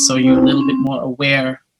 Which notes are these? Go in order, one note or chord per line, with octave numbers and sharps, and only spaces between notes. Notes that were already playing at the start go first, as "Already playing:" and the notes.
Already playing: C#4
C4 E4
D#4
D4
C#4
C4